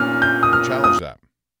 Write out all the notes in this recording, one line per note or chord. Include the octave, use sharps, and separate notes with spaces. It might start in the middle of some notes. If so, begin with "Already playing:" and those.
Already playing: A#2 C#4 F6
G6
D#6
F6
D#6